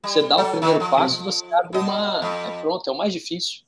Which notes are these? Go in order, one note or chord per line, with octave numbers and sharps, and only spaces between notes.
G3
F#3 A4
C3 D#3
F3
B2 D#5
F2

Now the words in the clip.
Você dá o primeiro passo, é você abre uma. Aí pronto, é o mais difícil.